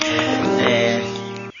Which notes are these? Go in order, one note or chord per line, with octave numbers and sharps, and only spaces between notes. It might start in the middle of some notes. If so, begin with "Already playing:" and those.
Already playing: D#4
A#2
C4
G3
A#2